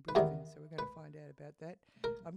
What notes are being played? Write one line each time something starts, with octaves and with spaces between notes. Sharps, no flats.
B4
E2 C3 D#3 G3 B3 A#4
B4
A#4